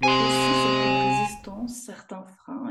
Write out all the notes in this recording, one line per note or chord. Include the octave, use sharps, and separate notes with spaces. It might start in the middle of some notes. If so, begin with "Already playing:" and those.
C3 G#5 C6